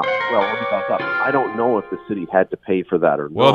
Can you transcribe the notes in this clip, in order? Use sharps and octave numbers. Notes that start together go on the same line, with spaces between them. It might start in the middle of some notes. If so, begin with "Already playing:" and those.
C5 F#5
A#4
B4 C#5 G5 D6
F4 G#4 G5 C6 F6